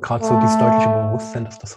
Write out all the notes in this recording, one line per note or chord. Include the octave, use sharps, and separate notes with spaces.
A3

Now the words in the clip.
gerade so dieses deutliche Bewusstsein, dass das,